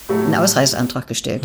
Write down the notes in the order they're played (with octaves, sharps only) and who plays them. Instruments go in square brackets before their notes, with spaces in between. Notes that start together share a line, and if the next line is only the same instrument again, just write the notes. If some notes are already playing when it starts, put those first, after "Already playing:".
[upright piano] A2 F#3 A3 [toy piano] G4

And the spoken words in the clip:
einen Ausreiseantrag gestellt.